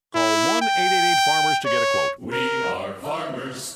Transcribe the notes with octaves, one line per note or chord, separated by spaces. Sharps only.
E4
G5
C#5
A#4